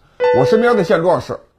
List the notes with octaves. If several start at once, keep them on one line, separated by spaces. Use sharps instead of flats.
B4 A5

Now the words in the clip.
我身边的现状是，